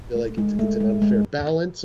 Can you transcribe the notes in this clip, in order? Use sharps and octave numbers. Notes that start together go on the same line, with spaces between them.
A3
G#3
A3
G#3
G#3